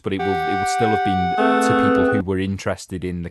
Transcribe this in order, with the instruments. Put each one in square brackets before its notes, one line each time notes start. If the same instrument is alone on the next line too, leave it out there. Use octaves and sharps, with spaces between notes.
[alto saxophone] G4 [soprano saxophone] F#5
[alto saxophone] A3 [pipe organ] C4 G#4 B4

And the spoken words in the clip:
but it will it will still have been to people who were interested in the